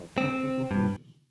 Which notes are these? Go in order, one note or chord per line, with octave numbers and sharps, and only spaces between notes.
C4
G2